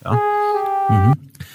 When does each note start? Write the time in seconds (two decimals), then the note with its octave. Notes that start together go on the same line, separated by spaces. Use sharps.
0.12 G#4
0.54 G4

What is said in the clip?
Ja. Mhm.